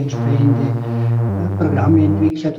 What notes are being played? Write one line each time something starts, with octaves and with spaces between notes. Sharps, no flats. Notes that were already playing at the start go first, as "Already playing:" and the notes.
A#2
G2